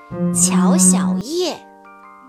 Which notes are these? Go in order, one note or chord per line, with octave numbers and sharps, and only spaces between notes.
F3
F#3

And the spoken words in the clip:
乔小叶。